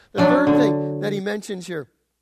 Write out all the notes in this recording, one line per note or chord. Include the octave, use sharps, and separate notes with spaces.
F#3 D4
D3